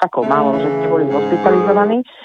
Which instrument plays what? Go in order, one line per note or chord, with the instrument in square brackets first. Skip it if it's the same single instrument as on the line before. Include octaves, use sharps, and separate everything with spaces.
[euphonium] C#3 [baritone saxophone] A3 [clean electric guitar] E5
[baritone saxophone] E3
G#2
[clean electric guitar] F#3 G#3 [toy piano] G#4 A4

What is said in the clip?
takou malou, že ste boli hospitalizovaní